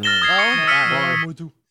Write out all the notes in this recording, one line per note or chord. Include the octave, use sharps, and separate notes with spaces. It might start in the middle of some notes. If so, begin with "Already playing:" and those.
F6 A6 A#6 E7 G7
D#6 G#6 C7
C#6 C7 C#7 G7
E6 F6 B6 C#7 D#7
E6